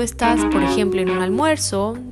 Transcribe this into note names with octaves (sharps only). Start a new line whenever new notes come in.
A3 D#4
G#3
C#3
F#4
F#3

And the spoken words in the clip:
estás, por ejemplo, en un almuerzo,